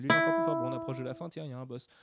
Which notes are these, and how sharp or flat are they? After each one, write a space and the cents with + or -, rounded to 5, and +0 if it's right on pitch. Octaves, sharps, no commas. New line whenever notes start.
E4 +0